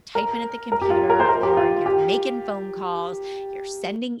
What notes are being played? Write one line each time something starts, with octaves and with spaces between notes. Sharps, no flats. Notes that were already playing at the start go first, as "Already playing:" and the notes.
A#4
A#4
G4
F4
A#4
C5
A#4
G4
F4
G4